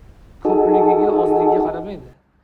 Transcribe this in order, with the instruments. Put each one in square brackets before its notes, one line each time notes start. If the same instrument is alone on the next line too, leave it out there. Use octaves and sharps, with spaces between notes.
[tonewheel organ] D#4 F#4 G#4 A4